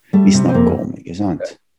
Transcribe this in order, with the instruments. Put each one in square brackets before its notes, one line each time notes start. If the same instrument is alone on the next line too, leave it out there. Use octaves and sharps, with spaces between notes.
[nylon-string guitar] G3 A3
C3
C4
F2 A#3